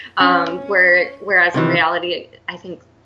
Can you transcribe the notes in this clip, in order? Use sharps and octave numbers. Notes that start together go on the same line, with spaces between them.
C#4
C3 D#3 E3